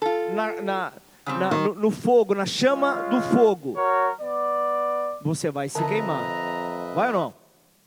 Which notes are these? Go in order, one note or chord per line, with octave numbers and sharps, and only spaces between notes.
F4 A4
C#3 G3 C4
D#3
G#3 C#4 F4
F#4 A#4 C#5
B3 D5
F2 D3 B4 D#5 E5 A5 A#5